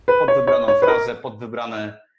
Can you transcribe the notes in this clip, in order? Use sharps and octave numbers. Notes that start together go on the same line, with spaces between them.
B4
C#5
C#5
C#5
B4
A#4